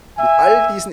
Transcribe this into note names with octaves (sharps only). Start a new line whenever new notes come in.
E5 G#5